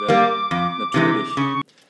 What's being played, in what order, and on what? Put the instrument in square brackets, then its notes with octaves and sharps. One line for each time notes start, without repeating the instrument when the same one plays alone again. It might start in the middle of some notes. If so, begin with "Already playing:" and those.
Already playing: [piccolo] D6
[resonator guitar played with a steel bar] G3 A#3
F2
C3 E3 G#3
[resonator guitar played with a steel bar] C#3 [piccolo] C#6